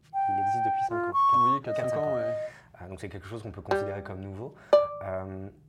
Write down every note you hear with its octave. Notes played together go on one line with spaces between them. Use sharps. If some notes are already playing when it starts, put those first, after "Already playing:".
G5
F4
C#6
D#5
G3
D5